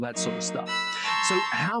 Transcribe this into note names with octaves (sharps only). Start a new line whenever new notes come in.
F#3 A#3 D#4
B5 E6 F#6
A5 A#5 C6 C#6 E6 G6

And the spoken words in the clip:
that sort of stuff. So, how